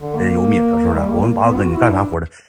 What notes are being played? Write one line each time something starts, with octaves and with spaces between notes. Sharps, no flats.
D3
A#3
G3
A#3
A#3
B3
F#4
E4
D4